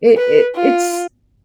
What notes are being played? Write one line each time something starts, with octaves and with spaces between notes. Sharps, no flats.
B4
F4